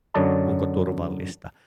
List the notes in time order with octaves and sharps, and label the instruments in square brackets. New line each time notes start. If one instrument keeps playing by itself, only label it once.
[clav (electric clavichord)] F#2 D3 F#3 D5 D#5 A5